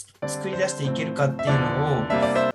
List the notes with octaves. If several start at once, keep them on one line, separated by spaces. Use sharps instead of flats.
D3 G3 C4 D5
C5
A2 F3 C4
E5
E2 D3 F3 D5
C3 G3 A#3 D4 E5
D5
C5 E5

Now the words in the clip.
作り出していけるかっていうのを、